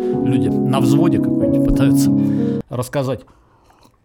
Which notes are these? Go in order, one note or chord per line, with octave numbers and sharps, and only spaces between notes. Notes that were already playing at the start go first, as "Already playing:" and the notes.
Already playing: G#3 B3 F#4 G#4
C#3 F#4
G#3
C#3 E4
D#4
B3
E4
C#3 C#5
C#3
G#2
A#3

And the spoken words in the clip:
люди на взводе какой-нибудь пытаются рассказать,